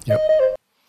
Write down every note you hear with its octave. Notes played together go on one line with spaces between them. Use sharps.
D#5
D#5
C5